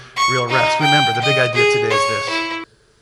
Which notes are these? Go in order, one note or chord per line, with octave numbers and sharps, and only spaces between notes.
C#6
D#4
G5
D#5
G#4
C#5
E4